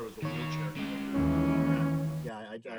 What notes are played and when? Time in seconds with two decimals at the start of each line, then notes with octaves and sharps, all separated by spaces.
0.22 D#3 C#5
0.76 C#3 G#3
1.14 D#2 D#3 E3 C#4